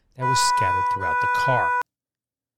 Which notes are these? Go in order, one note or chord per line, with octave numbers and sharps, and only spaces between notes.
B4
B4